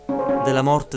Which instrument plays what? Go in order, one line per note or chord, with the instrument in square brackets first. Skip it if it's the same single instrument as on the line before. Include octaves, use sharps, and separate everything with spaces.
[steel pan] C#4
C5
C#4